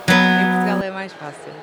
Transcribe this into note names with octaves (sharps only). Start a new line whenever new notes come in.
F#3 B3